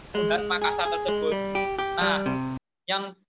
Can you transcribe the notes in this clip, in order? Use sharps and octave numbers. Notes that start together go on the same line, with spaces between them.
G#3
G#3
G#4
G#4
G#3
G3
G4
G4
G3
C3